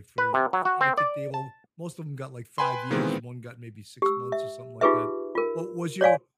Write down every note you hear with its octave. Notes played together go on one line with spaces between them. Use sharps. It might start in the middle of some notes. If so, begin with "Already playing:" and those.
B4
C3
F#3
F#4
C4
D5
A5
B4 G5 G#5 B5 C6
A#2 D#3 E3 G#3 B3 C4
G4 E6
E5
D#4 F4 G4 G#4 B4 E5
F4 A#4
C#5 D5 F5 G#5